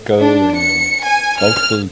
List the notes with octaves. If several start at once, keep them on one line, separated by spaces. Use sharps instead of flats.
D4
C#7
G#5
F6